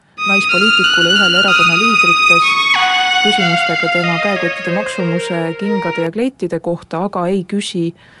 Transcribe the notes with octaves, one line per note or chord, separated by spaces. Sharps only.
D#6
F6
F#6
F6
D#6
C#6
F#5
F5
D#5
C#5
C5
A#4
A#4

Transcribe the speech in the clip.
naispoliitikule, ühele erakonna liidritest, küsimustega tema käekottide maksumuse, kingade ja kleitide kohta, aga ei küsi,